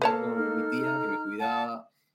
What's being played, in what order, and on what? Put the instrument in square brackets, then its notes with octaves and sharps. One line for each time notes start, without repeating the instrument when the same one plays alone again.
[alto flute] A#3 [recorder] A4 [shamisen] B4 C#5 A5
[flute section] D#4 F6
[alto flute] A#5
[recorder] F#5 [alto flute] A5